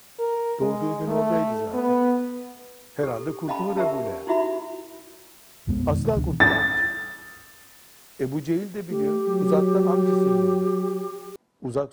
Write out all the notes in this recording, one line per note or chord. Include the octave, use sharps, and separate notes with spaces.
A#4
G#3
A3
B3
G4 A4
C#4 D#5 F5 A5 B5
G4 A#4 E5 A5
D#4 E4 F#4 E5 B5
B1 F2 G#3 B3
B2 D#3
C#2 E3 F#3 D4
A6
A3 G4
F#3